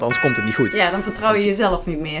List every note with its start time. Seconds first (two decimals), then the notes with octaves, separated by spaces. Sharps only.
0.11 F#4